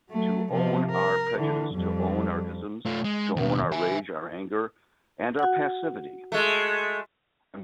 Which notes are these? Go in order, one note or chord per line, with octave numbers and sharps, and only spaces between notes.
F#3 A3
C3 F3
A#4
D3 E3
F2 G3
A3 F4
G#3
D#2 B2
E5 G#5
F#4 F#5
G#3 A3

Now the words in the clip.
to own our prejudice, to own our isms, to own our rage, our anger, and our passivity. And